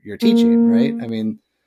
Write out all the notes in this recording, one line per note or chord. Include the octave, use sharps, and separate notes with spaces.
A#3